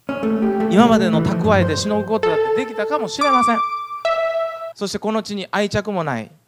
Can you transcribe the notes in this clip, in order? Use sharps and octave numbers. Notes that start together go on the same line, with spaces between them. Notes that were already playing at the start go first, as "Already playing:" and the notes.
C#4
A3
G4
A3
B1
A3
E3
F3
G2
C5
A4
D6
E5